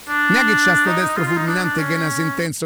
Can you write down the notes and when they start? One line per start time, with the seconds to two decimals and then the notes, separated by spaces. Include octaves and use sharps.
0.09 D4
0.86 D#4
1.01 D#4
1.17 F4
1.27 F4
1.37 D#4
1.47 D4
1.63 D4
1.78 C#4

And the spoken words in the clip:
neanche c'ha sto destro fulminante che è una sentenza